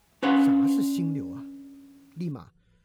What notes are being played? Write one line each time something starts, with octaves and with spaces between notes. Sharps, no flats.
C#4 D4 B4 C5 F5 F#5